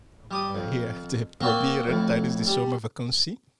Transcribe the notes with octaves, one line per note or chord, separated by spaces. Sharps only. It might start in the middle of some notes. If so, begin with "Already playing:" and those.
G3 D6 D#6
F2
A#3 C4 F#4 D5 G5
F2 A2
G3